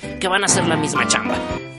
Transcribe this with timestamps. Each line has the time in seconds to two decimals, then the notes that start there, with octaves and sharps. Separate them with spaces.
0.48 F2 A#2 D3 D#3 F3 G3
0.95 G2 A3 C6 D6 F6
1.25 F2 B3 D#4 D#5